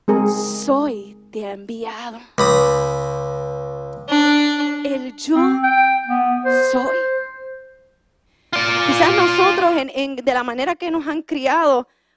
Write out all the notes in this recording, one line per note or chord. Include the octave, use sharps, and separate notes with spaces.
G#3 C4 G#4 A#4
C#2 B5 D#6
D4
C4
G5
B3
C5
C5
F4 D5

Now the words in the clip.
soy te ha enviado. El yo soy. Quizás nosotros, de la manera que nos han criado,